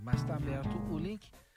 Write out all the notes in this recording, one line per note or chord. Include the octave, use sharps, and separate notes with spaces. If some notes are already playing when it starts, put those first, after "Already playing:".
B1 B2 D3 A3
A1 D2 B2 D3
F#1 F#2 A#2 G#3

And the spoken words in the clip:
Mas está aberto o link